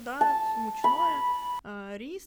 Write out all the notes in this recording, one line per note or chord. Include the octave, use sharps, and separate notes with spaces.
A5
B5